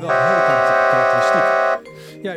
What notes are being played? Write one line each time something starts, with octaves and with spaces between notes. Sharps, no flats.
G4 C5 C#5 D#5 E5 F#5